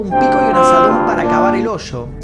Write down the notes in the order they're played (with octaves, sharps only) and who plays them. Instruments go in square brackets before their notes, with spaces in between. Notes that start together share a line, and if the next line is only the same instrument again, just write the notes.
[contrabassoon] D2 [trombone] C3 [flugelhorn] G5
[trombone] C4 [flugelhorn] F4
[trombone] G2
[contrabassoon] A#2 [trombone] D4